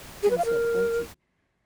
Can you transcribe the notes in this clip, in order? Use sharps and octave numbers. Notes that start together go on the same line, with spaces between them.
G#4
B4
F5
A#4